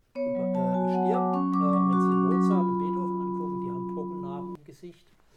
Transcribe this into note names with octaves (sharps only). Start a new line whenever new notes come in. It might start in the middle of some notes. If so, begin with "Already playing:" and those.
B3 C#5
F#3
F#3 A5
F#4 G#5
B3 F#5
F#3 D6
C#4 C#6
F#3 D6
F#3 C#6
F#4 C#6
C#4 C#6
F#3 C#6
F4 B5